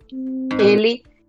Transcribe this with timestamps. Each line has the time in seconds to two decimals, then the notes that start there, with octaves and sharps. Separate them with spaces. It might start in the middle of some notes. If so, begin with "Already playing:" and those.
0.13 C4
0.51 G#2
0.59 A#2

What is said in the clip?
ele